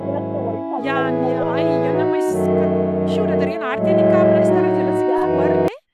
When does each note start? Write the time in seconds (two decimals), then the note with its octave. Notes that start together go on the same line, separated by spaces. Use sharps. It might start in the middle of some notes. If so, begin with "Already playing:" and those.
Already playing: G#2 D#3 F#3 C#4 E4
0.80 A2 E3 E4 G#4
1.54 E4 G#4
1.90 D#4 F#4
2.27 F#2 D#3 F#3 A3
3.00 A3
3.74 A2 F#3 G#3
4.47 D#4 F#4
5.20 F#2 E3